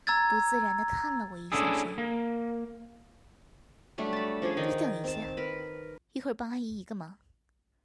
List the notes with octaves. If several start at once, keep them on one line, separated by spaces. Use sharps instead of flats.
A#5 E6 G#6 A6
A3 A#3 C#4 D4 E4 G#4
A#3
F#3 G3 A3 D4
A5 B5
F3 C#4 D4 G#4
D#3 D#4 D5 D#5
C4 A5
A#4 B4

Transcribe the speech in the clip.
不自然的看了我一下，说：“你等一下，一会儿帮阿姨一个忙。”